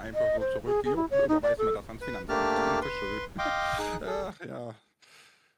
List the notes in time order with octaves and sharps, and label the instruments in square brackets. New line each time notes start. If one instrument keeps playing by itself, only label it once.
[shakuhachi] D#5
C5
G#4
G#4
E4
C#5
D#4
D5
A4
[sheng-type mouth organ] B4
A3 A#3 D4 G4 A5 F6
B4 C6
D#5 F5 G5 C6 D6
D#4 G#4 F#6
G#4 A4